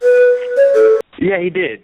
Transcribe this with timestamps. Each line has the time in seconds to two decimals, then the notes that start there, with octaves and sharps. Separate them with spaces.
0.03 B4
0.57 C#5
0.74 A4